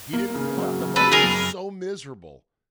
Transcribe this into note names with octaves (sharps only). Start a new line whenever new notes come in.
A#3
C#3
F#3
C#3
F#3 A4 B4
G#4 A#4
F#2